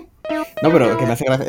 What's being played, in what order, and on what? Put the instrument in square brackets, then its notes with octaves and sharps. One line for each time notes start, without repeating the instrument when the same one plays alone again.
[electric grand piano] D#5
[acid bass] D#4 [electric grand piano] E5
[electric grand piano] D#5
[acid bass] D#4
[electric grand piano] B4
[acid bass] E4 [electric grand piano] A#4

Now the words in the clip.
No, pero que me hace gracia.